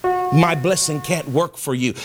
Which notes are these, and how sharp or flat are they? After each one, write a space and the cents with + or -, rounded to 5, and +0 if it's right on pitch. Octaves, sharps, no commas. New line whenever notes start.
F#4 -30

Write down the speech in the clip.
My blessing can't work for you.